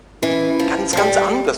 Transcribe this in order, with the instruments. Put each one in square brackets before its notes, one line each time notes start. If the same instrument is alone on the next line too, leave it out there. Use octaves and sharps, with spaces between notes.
[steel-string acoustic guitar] E3 [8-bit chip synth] C#4 E4
[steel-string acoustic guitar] F3
F3
G3